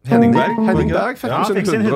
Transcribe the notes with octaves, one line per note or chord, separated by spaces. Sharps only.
A#3
A#5
A3
D#2